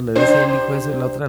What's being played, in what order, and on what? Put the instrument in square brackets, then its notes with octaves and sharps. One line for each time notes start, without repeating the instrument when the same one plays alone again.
[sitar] D4 G4 C5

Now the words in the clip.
le decía el hijo eso, la otra